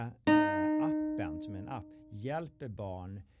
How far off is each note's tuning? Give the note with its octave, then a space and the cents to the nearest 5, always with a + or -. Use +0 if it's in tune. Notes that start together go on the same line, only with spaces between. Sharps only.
D#4 -25